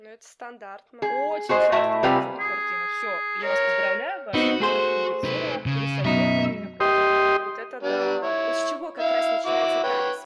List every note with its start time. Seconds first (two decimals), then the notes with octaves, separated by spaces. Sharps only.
1.02 G#4
1.49 F#4 G#4 C5 D#5
1.72 A2 E4 F#4 E5 A5
2.03 C3 G3 F4 B4 G5 G#5
2.40 G#4
3.43 A#4 C#5
4.34 B3 C4 D#4 F#4
4.60 A3 G#4 C5
5.24 D#4 B4
5.66 C#3
6.05 F#2 B2 D#4 E5
6.80 G4 D#5 C6
7.83 G3 B3 D4
8.22 E4 C#5
8.99 E4 F5
9.46 E4 F#4 D6
9.83 B4 C#5 G5